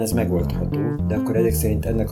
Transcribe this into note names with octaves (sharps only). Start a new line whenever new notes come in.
F2
C#2
F1
D3
F2
C4
F3
D#2
F#1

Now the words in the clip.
ez megoldható, de akkor ezek szerint ennek